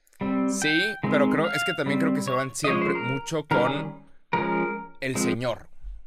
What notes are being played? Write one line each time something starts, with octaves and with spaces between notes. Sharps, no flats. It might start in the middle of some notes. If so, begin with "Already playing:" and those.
G3 C4
G5
D#3 G#3 C4
F5
G3 C4
C#5
D#5
F3 G#3 C#4 C#5
C5
A#4
D#3 G3 C#4 A#4
G#4
F3 G#3 C#4 A#4
F3 G#3 C4